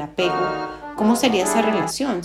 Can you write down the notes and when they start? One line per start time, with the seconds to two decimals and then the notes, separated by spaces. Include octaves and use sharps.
0.19 D#2 D3 D#4 F#4 F6
0.81 D4
0.97 F#3 G#3 B3 F4
1.21 B2 D3 D#3 A#3 B3
1.41 G3 D4 E4 G#4 A4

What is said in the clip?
apego. ¿Cómo sería esa relación?